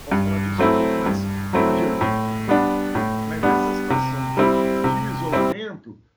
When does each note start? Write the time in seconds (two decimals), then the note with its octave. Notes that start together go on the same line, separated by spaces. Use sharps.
0.12 G2
0.58 F#3 A3 C4 E4
1.06 G2
1.53 F#3 A3 C4 E4
2.01 A2
2.48 G3 B3 D4
2.95 A2
3.43 G3 B3 D4
3.90 C3
4.37 G3 C4 E4
4.84 C3
5.32 G3 C4 E4